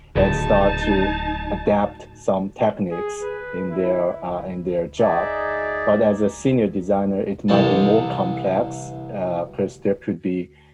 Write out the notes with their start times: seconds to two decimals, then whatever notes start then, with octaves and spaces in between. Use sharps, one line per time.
0.15 D1 C#3 D#4 A5
2.91 G#4
3.22 B4
3.70 E4
4.99 D#4 G#4 D5 E5
7.49 C2 C3 E3 A5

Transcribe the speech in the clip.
and start to adapt some techniques in their uh, in their job. But as a senior designer, it might be more complex because uh, there could be